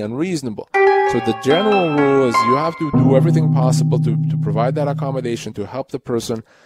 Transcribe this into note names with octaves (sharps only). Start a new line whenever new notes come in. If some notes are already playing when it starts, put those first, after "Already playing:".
G4
G#5
C#5
C4
E6
C#4
C6
B2 D#3 B3 C4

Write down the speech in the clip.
unreasonable. So the general rule is you have to do everything possible to, to provide that accommodation to help the person.